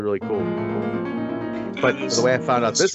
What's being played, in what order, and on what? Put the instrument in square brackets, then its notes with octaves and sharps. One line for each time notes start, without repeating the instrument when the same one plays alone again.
[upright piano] A2 [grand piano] A#3
[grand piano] G#3
[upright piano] F3
[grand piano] G#3
[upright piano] A2 [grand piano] A3
[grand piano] A#3
[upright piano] G#3
[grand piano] A#3
[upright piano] F3 [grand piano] C4
[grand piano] C#4
[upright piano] A#2
[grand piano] D#4
[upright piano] A#2 [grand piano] E4
[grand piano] D#4
[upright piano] A#2
[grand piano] E4
[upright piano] G3
[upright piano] C4 [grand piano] C#4
[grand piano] D4
[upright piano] G3 [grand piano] D#4
[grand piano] E4
[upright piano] E3
A#3
A#3